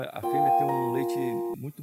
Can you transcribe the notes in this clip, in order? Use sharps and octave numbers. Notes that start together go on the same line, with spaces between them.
A#3 F4 G5
G#5
A#5